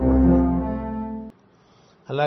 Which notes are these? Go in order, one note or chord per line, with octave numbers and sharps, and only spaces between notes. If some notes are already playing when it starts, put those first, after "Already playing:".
Already playing: C2 C3
F3
A3